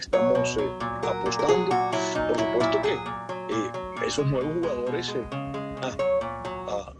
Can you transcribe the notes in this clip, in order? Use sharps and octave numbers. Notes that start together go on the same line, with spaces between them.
F#3 C#5
B2
F#3
A#2
F#3 A#4
A#2
A#4
F#3 G#4
A#2 F#4
F#3 E4
A#2 D#4
F#3 E4
A#2 E4
F#3 G#4
A#2
F#3
A#2
F#3
A#2
G#3
B2
G#3
B2
G#3
C#3
G#3
C#3
F#3 C#5
A#2
F#3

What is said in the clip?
estamos eh, apostando. Por supuesto que eh, esos nuevos jugadores, eh, ah, ah,